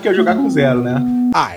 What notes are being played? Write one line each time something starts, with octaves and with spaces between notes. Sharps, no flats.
A3
A3
C#4
C4
B3